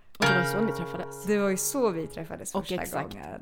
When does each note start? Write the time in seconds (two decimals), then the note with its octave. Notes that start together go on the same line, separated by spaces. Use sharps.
0.22 C#3 A#4 G6